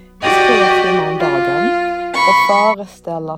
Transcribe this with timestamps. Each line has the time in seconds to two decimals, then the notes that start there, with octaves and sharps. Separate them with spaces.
0.23 F#4 G4 D5 D#5 G5
1.20 F4
2.14 B5 C#6